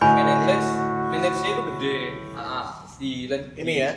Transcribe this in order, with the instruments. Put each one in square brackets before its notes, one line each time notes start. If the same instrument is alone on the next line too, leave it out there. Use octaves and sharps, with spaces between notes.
[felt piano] A2 [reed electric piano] D3 D#5 G6 [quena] F#4 [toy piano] B4 G#5 B5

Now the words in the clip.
Main entrance main entrance-nya itu gede. Ah, ah, di, Ini ya?